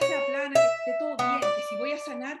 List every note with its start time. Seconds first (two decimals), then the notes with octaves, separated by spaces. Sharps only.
0.01 C#5
0.55 E5
1.19 B3
1.42 D5